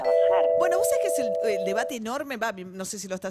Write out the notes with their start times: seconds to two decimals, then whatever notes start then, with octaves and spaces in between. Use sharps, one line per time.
0.05 B4 D5 E5